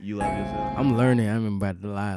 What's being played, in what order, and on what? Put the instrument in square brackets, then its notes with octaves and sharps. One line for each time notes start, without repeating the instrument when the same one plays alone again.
[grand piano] D#1 E5 C#7 [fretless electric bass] G#1 C#2 C#3 [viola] C4 [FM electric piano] G#5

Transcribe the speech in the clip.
You love yourself. man? I'm learning. I'm about to lie.